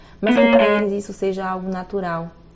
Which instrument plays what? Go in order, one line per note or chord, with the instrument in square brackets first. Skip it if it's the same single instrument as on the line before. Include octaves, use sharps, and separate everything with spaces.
[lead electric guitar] B3
[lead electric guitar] A#3 [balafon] C#5
[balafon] C#5
[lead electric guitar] G#3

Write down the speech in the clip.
mas que para eles isso seja algo natural,